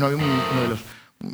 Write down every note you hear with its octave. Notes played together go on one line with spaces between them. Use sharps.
F#2 F3 A3 A#4 D#6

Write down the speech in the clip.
no habían uno de los,